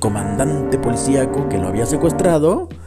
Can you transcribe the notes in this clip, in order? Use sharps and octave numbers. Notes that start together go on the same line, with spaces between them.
D3
A#3
G3
C#4
D3
A#3
G3
C#4
D3
A#3
G3
C#4
D3
A#3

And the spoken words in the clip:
comandante policíaco que lo había secuestrado